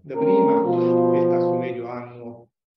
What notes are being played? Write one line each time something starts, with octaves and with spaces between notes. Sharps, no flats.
A3 C4 C#4 A#4
B2 F3